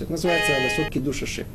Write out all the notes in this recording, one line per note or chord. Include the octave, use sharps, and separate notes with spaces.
G#4 D#5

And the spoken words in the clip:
Это называется ласотки души шем.